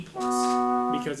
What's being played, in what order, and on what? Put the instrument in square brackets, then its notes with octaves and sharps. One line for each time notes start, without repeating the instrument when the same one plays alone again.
[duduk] B3 [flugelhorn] F#4